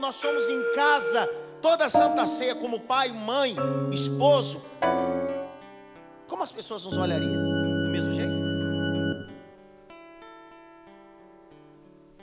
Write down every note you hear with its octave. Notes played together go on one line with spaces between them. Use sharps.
A#4
A#3 D4 D#4
C#3 C4 C#5 E6
F2 C#4 E4 B4 D5 F#5
G2 E3 G#3 C#4 F#6